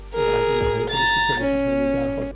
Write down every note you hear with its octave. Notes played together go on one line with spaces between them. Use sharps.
G#4 A#4
A#5 A6
C#4